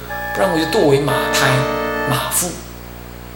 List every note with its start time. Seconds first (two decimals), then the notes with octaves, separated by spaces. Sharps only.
0.09 D5 G#5
1.09 A#3 D4 A4 D#5 A5